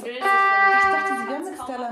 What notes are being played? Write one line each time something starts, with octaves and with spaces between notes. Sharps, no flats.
G4